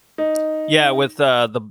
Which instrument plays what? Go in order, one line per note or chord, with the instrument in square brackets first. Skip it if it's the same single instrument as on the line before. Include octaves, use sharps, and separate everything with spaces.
[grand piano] D#4